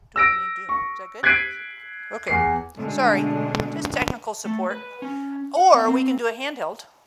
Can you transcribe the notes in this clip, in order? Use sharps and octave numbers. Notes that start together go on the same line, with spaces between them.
E6 A#6 D7
C#6
F#6 G#6 B6 C7 D7 D#7
E2 C7
B2 D3 G#3 A3 C#4 D4
A3
B4
C#4
F#5
B3
C4